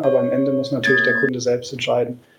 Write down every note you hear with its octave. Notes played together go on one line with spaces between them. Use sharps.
C#5
A#3 G#6 A6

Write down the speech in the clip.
Aber am Ende muss natürlich der Kunde selbst entscheiden,